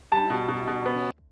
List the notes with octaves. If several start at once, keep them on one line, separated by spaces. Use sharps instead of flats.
G3 A5
B2
B2
B2
B3